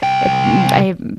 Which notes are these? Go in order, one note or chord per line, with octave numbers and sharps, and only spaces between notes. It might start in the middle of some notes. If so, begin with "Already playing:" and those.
C2 G5